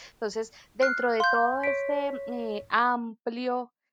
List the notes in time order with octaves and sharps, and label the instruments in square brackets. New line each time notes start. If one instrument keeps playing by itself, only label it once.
[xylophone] F6 F#6 C7
[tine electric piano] F5 [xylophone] C6 G6
[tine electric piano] C#5 B6 [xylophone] D7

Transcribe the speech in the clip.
Entonces, dentro de todo este eh, amplio